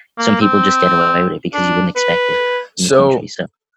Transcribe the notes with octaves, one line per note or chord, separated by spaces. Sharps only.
A#3
C4
D4
B4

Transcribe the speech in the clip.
some people just get away with it because you wouldn't expect it So country, so